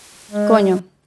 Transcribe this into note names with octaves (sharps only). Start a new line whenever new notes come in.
G#3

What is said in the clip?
coño,